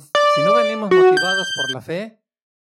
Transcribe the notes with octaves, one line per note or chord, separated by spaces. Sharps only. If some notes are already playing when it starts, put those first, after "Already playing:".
D5
F#4
G6